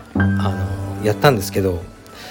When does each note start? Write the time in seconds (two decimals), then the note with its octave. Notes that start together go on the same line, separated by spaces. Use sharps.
0.15 G2 G6